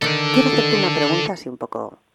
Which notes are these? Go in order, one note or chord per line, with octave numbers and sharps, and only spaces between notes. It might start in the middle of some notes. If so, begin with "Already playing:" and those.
D3 D#3 A4 D5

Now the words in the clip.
quiero hacerte una pregunta así un poco